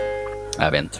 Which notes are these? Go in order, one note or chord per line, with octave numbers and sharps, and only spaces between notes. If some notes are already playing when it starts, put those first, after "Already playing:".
Already playing: G#4 C5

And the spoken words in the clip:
Jag vet inte.